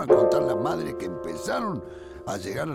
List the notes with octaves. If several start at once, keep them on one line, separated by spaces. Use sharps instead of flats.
F4 F#4 A4 C5 D5 D#5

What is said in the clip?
a contar las madres que empezaron a llegar a